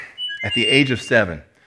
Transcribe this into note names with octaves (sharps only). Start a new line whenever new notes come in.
F#7
G#6
C7
F7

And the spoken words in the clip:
At the age of seven,